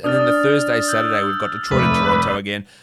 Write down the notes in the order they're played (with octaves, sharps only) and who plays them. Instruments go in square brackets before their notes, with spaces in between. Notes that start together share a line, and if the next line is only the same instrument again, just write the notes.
[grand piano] D4 [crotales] D#6 F6 A6
[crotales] E6 G6
[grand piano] F1 [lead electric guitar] B4 [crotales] D6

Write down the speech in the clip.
And then the Thursday Saturday, we've got Detroit and Toronto again,